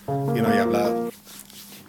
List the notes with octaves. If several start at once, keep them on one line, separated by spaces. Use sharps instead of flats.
C#3
A#3
A#3
F3
A#3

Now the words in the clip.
i någon jävla